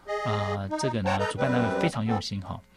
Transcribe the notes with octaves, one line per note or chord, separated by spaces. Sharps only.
G#4 D#5
D#4
C5 C#5 F#5 G5 A5 A#5
A4 B4 D#5 A#5 G6
F#2 G3 C4 B4
E3 B3 C4 A4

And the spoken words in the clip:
啊、呃，这个呢，主办单位非常用心哈，